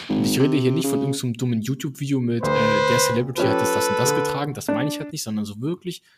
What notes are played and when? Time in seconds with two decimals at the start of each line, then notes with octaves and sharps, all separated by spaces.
0.09 G#1
0.39 C3
0.84 C#3
2.43 D2 B4 C5
3.37 F3 C#4 G4 A4 B4
4.05 D3
4.68 D4